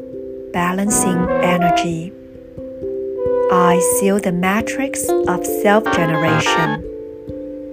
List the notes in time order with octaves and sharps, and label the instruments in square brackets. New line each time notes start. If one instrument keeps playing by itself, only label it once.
[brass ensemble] C#2 G#2 B2 D#3 F#3 B3
E3 B3 C5 C#5
E4 F5
[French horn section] B4
[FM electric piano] F4
[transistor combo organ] C#4 D4 F4 G4 A#4 G5
C4 G#4
C5 G#5
A#2 D#3 G4 F5 G#5 C6
F4 G4 A4 A#4 A#5 D6
A3 G#5